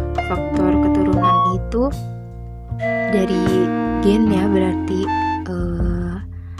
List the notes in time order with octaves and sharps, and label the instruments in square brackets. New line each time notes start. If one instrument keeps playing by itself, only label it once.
[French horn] D4
[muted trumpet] C#6
[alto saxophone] A#3 [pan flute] E5
[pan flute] D#4
[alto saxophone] A5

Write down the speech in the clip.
Faktor keturunan itu dari gen ya berarti uh,